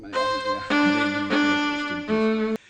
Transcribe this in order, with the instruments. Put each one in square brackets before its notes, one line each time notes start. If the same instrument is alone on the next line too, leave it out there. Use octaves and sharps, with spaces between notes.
[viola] C5
D4
D4
A3